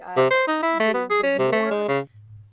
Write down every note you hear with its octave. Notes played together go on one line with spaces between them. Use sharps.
C3
C5
D#4
E4
A3
B3
G#4
C#4
C3
A3
G#3
C#3